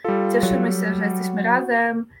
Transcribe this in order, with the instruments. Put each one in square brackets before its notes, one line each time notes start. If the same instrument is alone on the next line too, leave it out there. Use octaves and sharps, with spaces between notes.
[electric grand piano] G3 A4 [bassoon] F4
[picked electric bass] F#3
[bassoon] F#4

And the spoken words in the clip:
cieszymy się, że jesteśmy razem,